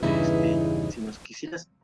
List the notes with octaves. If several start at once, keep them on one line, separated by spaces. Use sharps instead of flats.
E2 G2 C#3 E3 D#4 E4